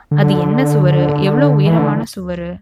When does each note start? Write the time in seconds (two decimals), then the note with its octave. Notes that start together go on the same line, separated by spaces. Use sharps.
0.11 D3
1.66 E3
1.78 D3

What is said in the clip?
அது என்ன சுவர் எவ்வளவு உயரமான சுவர்